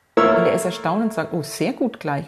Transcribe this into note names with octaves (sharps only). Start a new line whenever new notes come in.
A3 A#3 E4 A#4 C#5 E6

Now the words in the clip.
Und er ist erstaunt und sagt, oh, sehr gut gleich.